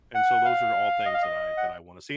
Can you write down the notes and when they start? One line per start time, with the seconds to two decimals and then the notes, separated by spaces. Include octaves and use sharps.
0.15 F#5
0.45 F5
1.05 D#5
1.14 F5
1.22 D#5
1.57 F#5